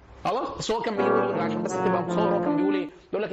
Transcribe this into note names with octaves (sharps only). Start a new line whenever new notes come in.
A#2 G3 B3 C#4 G4
A2 D#3 F3 A3
A#2 C#3 F#3
A#1 A2 F3
D4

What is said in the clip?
خلاص؟ بس هو كان بيقول عشان بس تبقى متصور هو كان بيقول إيه؟ يقول لك